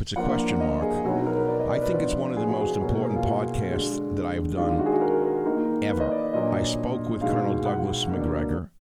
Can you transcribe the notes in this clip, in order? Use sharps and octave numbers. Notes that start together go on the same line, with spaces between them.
F3 A#3 D4 F#5
D#5
G#4
B2 F#3 B3 D#4 F#4
A#4
B4
D5
D#5
D5
B4
F3 B3 D4
G#4
F#4
G#4
B2 F#3 A#3 F#4
G#4
F4
F#4
D3 G#3 D4
D#3 G#3 D4 F4
F#4
G#4
F#4
A#4
A#4
D#3 A#3 D#4
B4
D#5
D5
A#2 F#3 D4 D#5
B2 G#3 D#4 F5
F#5
B2 A#3 D4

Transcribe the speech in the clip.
it's a question mark. I think it's one of the most important podcasts that I have done ever. I spoke with Colonel Douglas Macgregor